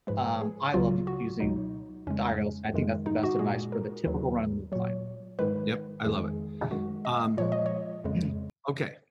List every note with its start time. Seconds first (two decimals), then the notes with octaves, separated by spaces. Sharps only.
0.07 G#2 F3 G#3 B4
0.41 G#4
0.74 C#2 C#3 F#3 F4
1.07 F#4
1.40 C#2 B2 F#3 D#4
2.07 F2 C#3 G#3 C#4
2.74 F#2 D#3 G#3
3.06 D#4
3.23 F#4
3.39 A#2 G#3 G#4
3.72 A#4
4.05 D#2 D#3 F#3 B4
4.72 A#2 F#3 C#5
5.39 G#2 D#3 G#3 B4
6.05 F2 D#3 G#3 G#4
6.71 F#2 D#3 G#3 F#4
7.05 D#5
7.37 A#2 F3 G#3 C#5
7.52 D#5
7.66 C#5
8.04 F2 C#3 G#3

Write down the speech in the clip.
Um, I love using the IRA LLC. I think that's the best advice for the typical run of the mill client. Yep, I love it. Um, okay.